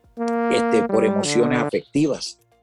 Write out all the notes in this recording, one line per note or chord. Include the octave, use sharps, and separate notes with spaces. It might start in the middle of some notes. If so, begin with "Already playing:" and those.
A#3
G3
D3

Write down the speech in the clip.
este, por emociones afectivas,